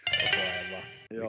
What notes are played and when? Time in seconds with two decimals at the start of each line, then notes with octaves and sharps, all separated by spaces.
0.07 F5
0.13 D5
0.20 D#5
0.26 F#5
0.33 G4